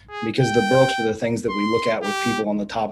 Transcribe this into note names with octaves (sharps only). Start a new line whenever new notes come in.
G#4
G5
C6
G4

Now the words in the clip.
because the books are the things that we look at with people on the top